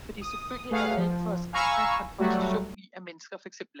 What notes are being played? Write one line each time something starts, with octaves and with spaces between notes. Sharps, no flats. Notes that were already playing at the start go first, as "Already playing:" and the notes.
D#6
A3 G#4 B4 F5 F#5
F3
F5 G#5 A#5 B5 C#6 E6
F#3 G3 A3 F#4